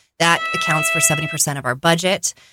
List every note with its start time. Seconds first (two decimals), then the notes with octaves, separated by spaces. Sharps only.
0.36 E5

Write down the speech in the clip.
That accounts for 70% of our budget.